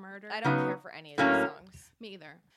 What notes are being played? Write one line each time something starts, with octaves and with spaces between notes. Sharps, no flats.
C#3 F#3 B3 D#4
A2 F#3 A#3 C#4